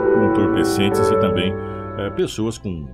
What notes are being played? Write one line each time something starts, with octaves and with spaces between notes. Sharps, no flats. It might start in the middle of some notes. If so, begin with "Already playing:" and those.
Already playing: A2 G3 F#4 G4 A4 B4
A2
G3
G2 A4 C#5